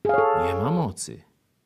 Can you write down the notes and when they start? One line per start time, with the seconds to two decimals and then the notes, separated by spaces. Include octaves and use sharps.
0.05 G#4
0.09 F5
0.14 C#5
0.18 A4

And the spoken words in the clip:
nie ma mocy,